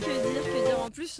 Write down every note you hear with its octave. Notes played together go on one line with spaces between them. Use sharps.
F3 G#3
D3 F3
D3 F3
C4 D#4